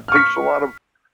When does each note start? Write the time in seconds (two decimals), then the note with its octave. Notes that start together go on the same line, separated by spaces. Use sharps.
0.08 F6
0.12 C#6
0.16 B6